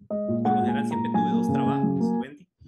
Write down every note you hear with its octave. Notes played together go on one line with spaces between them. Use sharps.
G#3 D#5
A#2
G#3 F#5
A#2
G#5
G#3
A#5
A#2
F#3 G#5
A#3
C#3
C#3
F#3
A#3